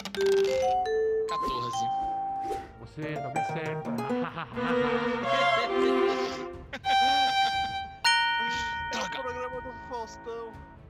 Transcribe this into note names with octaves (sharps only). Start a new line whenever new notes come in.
G4
C5
F#5
A4
C6
G5
D3
F5
G5
D#3
D#3
D#2
G#4
B3
A#3 B3 A#4
C#5 F5 C6
C4 F4 G4
G5
A#5 F#6 A#6 D7 G7